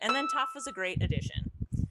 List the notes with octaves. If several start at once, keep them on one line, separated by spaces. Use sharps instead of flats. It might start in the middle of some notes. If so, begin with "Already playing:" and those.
E6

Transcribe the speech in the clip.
And then Toph was a great addition.